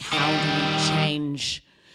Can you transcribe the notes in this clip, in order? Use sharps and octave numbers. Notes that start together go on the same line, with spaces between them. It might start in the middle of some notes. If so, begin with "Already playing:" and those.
D#3 G3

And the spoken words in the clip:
how do we change